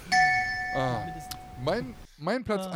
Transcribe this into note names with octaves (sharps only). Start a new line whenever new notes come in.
F#5 A6 B6 C#7